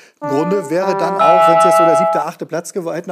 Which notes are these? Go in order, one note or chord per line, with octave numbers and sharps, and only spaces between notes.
D4
G3
E5 G#5 E6